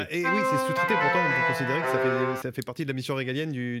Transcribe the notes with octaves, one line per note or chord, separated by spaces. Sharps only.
C4 C5
F3 C5
B4
A4
B4
E3
C3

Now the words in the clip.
Bah, et oui, c'est sous-traité. Pourtant, on peut considérer que ça fait, ça fait partie de la mission régalienne du,